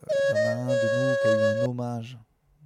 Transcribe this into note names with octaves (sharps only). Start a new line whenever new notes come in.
D#5
C#5
D#5
C#5